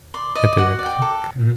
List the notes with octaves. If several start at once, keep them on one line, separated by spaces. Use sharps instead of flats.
D5 C6
D5 D#5
F#4 F#5
D5
G5
A4